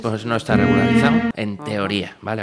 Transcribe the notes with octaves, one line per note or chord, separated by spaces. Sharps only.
E1 A#3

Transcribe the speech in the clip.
Pues no está regularizado, en teoría, ¿vale?